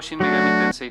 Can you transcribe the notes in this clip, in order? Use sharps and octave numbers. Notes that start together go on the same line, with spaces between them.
F#3 A3 D4 F#4